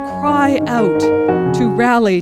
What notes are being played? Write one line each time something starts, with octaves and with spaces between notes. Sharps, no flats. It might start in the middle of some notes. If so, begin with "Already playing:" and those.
Already playing: C#4
F#2
G#2
G#2
D#3
D#3 A#4
G#2
A#4
G#2
F2 F#4
C#3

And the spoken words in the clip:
cry out to rally,